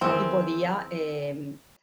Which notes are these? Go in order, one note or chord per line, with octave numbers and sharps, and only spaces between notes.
E2 D#3 C4 E6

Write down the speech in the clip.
y podía, eh,